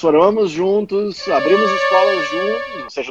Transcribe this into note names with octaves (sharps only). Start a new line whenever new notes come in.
C#5 D5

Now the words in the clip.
formamos juntos, abrimos escolas juntos, ou seja,